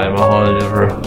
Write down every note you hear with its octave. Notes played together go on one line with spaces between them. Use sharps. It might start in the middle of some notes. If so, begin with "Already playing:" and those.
C#5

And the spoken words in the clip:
然后就是